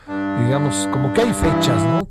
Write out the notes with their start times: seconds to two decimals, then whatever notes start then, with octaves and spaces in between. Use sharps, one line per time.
0.08 G2 D4
0.43 G2
0.77 G2
1.12 G2
1.41 D4
1.45 E3 E4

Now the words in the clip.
digamos, como que hay fechas, ¿no?